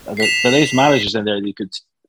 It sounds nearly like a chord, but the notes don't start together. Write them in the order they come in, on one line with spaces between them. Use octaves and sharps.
C7 B6 F7 E7